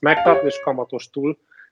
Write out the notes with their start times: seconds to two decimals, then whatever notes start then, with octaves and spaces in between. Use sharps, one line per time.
0.08 A5
0.17 F5
0.25 G4
0.34 C#5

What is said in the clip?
megtartod, és kamatostul